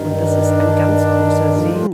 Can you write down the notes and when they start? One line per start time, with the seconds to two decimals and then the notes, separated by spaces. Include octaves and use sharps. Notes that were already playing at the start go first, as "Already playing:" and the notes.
Already playing: G2 D#3
0.23 D4
1.55 A2 F3